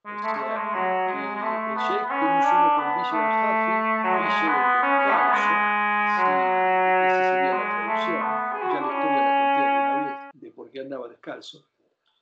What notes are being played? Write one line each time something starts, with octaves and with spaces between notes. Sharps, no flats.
G#3
A3
G#3
A3
G#3
F#3
G#3
G#3
A3
B3
B3
C#4
D4
B3
A3
F#3
G#3
B3
C#4
C#4
A3
B3
G#3
F#3
G#3
A3
B3
G#4
F#4
E4
D4
C#4